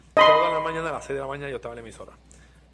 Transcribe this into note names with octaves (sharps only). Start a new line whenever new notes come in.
D#5 B5 C6